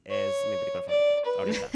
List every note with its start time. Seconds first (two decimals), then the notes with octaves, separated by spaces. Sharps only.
0.11 C#5
0.89 D5
1.25 B4